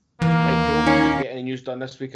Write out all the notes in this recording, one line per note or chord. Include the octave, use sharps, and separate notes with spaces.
D#2 E3 A#3
C#4 D#4